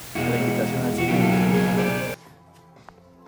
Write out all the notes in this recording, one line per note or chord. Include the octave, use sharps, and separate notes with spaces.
E2 B2 G#3 E4 F#4
F#4
C#2 B2 F#3 A#3 F4 G4
A4
G#4 A#4
G#4 A#4
C5 D5